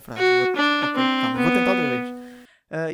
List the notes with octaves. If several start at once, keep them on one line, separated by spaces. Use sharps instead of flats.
F#4
D4
C4
B3